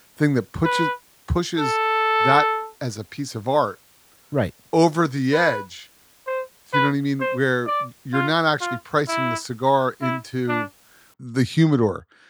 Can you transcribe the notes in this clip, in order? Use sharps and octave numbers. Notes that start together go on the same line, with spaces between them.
B4
A4
B4
C5
B4
C5
D5
F4
F4
E4
E4
D4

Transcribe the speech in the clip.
thing that pushes pushes that as a piece of art right, over the edge, do you know what I mean? Where you're not actually pricing the cigar into the humidor,